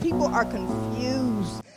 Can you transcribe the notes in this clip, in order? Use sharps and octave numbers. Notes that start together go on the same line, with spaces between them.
B1 B2
A2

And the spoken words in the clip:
People are confused.